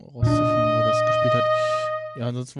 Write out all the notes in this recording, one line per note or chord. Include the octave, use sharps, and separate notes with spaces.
A#2 D4 D#5